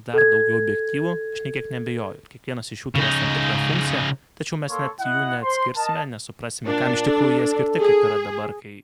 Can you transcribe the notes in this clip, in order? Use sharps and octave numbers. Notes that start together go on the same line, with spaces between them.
A4 G#6
C#3 D#4
A#3 A4 C#5 C6
E4 D#5 F#5
C5 C6
A#4 D#5 A5
A#2 D4
A4
G#4